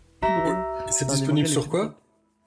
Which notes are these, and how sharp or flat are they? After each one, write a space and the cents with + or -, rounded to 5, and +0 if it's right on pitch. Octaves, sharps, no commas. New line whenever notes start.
G4 -45 E5 +0 A#5 +0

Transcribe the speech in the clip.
plus drôle. C'est disponible sur quoi